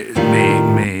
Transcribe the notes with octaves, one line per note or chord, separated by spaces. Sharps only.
D#2 A2 D#3 G3 F4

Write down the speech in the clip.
mais